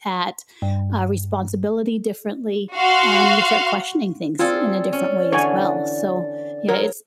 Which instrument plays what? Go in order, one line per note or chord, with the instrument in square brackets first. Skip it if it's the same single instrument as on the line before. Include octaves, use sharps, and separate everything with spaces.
[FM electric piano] G2
[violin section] F#4 F5 C6
[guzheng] C4 G#4 A4 [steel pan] F4 [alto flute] D5
[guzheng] C#4
[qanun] D3 E3 [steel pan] C#5 G#5
[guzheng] F#3 [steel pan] A#4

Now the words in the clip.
at uh, responsibility differently, and you start questioning things in a different way as well. So yeah, it's